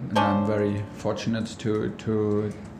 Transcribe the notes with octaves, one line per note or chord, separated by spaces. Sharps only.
C#4 D4 C5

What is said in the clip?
and I'm very fortunate to, to,